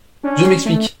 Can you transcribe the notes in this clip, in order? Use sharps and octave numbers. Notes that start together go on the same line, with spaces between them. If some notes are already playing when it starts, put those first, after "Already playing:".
C#4 D4
A3